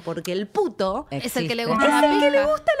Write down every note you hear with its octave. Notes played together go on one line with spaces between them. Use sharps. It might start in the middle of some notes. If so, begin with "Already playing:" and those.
A3
C#4
D4